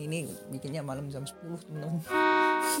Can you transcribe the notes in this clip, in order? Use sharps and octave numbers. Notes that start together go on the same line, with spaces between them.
D#4 F#4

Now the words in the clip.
ini bikinnya malam jam 10 teman-teman.